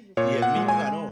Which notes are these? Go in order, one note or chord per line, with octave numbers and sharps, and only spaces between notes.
A#2 C#5
F#5
G#3
G#5